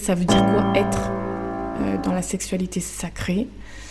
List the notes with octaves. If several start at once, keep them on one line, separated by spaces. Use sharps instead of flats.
A1 G3 G7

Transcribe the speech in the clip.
Ça veut dire quoi être euh, dans la sexualité sacrée?